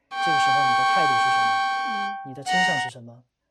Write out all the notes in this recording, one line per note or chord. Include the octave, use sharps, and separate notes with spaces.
G5 C#6
F#5 A#5